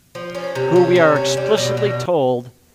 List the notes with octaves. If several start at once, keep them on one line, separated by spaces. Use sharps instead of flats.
F3
C#4
C3
C#4
C3
C#4
G3
B2
B2